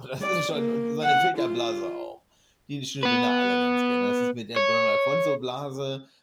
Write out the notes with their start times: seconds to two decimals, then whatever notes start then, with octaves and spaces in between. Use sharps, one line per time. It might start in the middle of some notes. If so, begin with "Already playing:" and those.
0.22 D5
0.53 A#3
1.04 F#5
1.39 F4
3.03 B3 B4
4.56 C#5